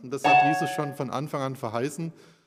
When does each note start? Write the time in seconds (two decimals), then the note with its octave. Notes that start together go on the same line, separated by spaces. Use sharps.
0.24 C#5 F#5 A5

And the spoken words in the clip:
Und das hat Jesus schon von Anfang an verheißen.